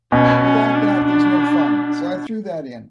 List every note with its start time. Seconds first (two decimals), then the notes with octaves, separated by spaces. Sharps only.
0.12 B2 C#4
0.44 C#4
0.75 D4
1.07 D4